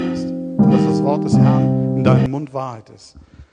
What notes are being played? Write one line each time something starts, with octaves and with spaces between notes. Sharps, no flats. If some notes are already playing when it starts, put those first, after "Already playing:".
Already playing: F3 C4 D#4
D#3 G3 A#3
C3 G3 C4
C3 G3 D4 F4 A#4